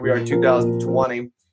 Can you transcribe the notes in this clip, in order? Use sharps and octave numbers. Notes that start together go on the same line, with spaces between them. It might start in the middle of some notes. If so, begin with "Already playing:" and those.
A#2
F3 C4 F4 A#4
A#2
F3 C4 F4 A#4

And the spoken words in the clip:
we are, 2020